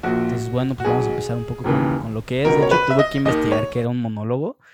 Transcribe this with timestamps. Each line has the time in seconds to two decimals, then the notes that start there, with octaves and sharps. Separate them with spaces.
0.03 A#1 A#2 F#4
0.80 F#4
0.84 B1 B2 G#4
1.64 E1 D#2 C#3 E3
2.45 C#2 B2 A#4
2.62 C#5
2.71 B4
2.90 E5
2.99 D#5
3.25 D#2 D#3 D#5
3.52 C#5